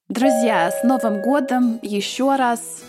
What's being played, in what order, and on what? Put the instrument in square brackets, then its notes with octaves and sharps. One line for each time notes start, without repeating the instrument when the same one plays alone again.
[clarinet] C#5 [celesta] D#5 G5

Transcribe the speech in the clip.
Друзья, с Новым годом еще раз.